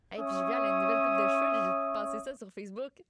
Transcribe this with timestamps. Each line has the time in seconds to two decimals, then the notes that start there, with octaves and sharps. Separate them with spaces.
0.18 C#4 C#5 E5 D#6